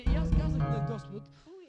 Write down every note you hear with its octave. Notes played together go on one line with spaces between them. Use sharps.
E3
D#3
C#3